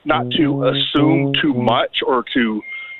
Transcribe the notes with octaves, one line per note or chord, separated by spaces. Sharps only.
B2
C#3
C#3
B2